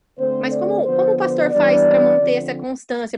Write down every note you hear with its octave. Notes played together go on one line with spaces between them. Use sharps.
D3 A3 C4 C5
D5
D3 F3 B3 C5
C5
E3 G3 B3 D4 D5
D3 F3 C4